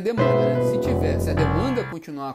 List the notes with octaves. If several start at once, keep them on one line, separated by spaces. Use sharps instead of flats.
G#2 B2 B4 C5 E5
D#1 B4
F1
C2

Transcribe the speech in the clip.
a demanda. Né? Se, tiver, se a demanda continuar